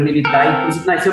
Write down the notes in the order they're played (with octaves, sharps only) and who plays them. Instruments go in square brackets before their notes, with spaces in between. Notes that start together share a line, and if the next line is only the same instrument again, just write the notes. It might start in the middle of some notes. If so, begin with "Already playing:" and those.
[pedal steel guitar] C4 A4 A#4